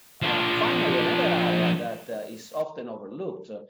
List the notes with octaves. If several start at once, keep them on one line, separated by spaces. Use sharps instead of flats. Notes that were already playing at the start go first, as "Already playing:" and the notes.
F3 D4